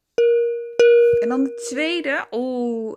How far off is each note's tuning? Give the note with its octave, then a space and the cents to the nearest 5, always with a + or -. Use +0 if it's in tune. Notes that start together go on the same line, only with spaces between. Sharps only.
A#4 +15
A#4 +25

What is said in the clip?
En dan de tweede. Oh,